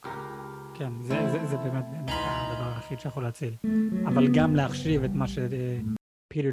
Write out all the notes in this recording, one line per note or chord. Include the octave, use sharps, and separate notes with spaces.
C#2 G4 A#4
E3 A3 C4 E4 A4 C5
C#2 E3 D#4 F4 G#4 A#5 B5
A3
F#3
B3
F#1
A#1
G3
A2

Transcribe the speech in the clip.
כאן. כן, זה, זה, זה באמת באמת הדבר היחיד שיכול להציל. אבל גם להחשיב את מה שפיטר